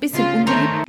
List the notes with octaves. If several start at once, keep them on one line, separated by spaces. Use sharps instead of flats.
C#3 F4
D#3 A3 A#4 C5 C#5